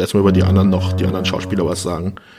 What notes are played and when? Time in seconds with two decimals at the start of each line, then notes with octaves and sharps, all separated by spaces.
0.21 F#2
0.65 F#2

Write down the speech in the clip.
erstmal über die anderen noch, die anderen Schauspieler was sagen?